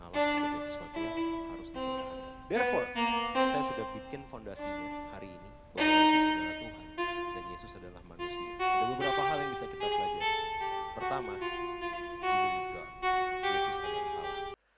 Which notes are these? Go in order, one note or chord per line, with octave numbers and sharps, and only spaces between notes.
D4
E4
C4
B3
A#3
C4
D4
D#4
F4
F4
F#4
G4
G#4
A4
G4
F#4
F4
F4
F#4
F#4
G4
G#4
G4